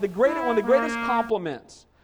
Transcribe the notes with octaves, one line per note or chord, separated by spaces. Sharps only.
E4
A#3